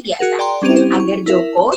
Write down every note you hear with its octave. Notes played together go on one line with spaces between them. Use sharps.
F#4 G#4 A#4 F#5
D5 G5 A#5 C6
G3 C#4 G4 D#7 F7
C#6
E4 A#4 E5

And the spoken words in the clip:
biasa. Agar Joko